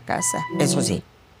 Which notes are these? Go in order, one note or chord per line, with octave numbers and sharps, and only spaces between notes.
B5
E3 F#3